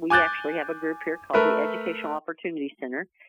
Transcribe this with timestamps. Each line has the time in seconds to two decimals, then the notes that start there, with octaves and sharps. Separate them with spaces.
0.10 G#5 D6 F#6 G6 A6
1.33 A3 A#4 B4 E5